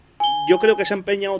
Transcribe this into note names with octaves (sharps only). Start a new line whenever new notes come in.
G#5 G7